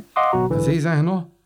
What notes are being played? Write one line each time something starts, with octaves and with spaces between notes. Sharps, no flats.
D#5 F5 F#5 C6 D6 D#6
G#1 B2 F#3 F#4 A#5
B1 D3 E3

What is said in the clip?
En zij zeggen nog,